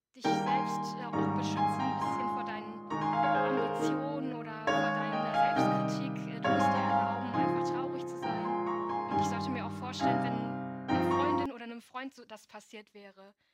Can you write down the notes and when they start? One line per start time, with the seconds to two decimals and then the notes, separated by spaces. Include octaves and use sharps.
0.24 D#3 G3 A#3 G5 A#5
0.46 G#5 C6
1.13 G#2 D#3 G3 A#3 C#4 A#5 C#6
1.57 G#5 C6
1.79 G5 A#5
2.01 A#2 G#3 C#4 G#5 C6
2.90 D#3 G#3 D#4 A#5 C#6
3.01 G#5 C6
3.13 F5 G#5
3.23 C#5 F5
3.35 G#4 C5
3.57 A#4
3.79 D#3 A#3 D#4
4.67 D#3 G#3 C#4 C#5 F5
5.12 D#5 G5
5.34 F5 G#5
5.56 C3 D#3 G3 D#5 G5
6.44 G#2 G3 C4 C#5 F5
6.59 G#5 C6
6.75 G5 A#5
6.89 F5 G#5
7.33 C#3 F3 C4 D#4 G#5 C6
8.22 A#2 F3 G#3 G5 A#5
8.44 G#5 C6
8.66 A#5 C#6
8.89 G#5 C6
9.11 G2 D#3 G3 G#5 C6
9.99 C3 G3 C4 D#4 F5 G#5
10.88 G2 F3 C4 D#4 G5 A#5
11.11 A#5 C#6